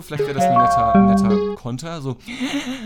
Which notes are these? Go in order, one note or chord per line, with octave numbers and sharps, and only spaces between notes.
D3 G#4
F#3 C#5 F5
C#2 G5 C#6 G6
G3
G#4